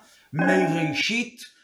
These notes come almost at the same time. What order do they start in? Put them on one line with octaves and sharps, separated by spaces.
C#4 D5 C5 D4 E5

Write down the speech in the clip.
מראשית